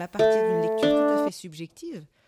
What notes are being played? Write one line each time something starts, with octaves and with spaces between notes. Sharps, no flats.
A3
D4